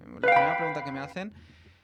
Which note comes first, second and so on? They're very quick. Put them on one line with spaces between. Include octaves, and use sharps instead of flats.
B4 F5 G5 B5